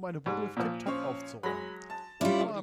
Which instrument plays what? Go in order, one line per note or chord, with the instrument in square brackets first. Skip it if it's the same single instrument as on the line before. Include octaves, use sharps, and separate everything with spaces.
[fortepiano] G#2 G3
A#2 F3
[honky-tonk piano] C#4 C5 C#5
[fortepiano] F#3 G#3 [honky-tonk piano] B5 A#6
[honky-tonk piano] A5
[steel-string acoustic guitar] G3 E4 [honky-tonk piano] C#4 [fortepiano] D4 [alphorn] F4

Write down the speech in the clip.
meine Bude tipptopp aufzuräumen. Ich komme